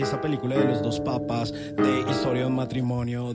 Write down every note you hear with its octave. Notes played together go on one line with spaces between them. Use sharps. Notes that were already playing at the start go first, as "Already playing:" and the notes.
G#3 E4 G4 B4
G#2 D3
G#2 C3 D#4 D#5
G3 A#3 E4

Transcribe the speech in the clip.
esa película de los dos papas, de Historia de un matrimonio,